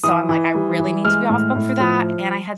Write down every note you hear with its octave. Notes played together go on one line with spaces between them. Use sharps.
E3 D#6
E3
G3
E3
G#3 F6
A2
A2
F3